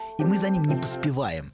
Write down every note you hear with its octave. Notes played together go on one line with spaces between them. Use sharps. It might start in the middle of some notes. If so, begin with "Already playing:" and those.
Already playing: A3
G3 C4 D4 G4
D5
C5
C3 F3 C4 A4
F4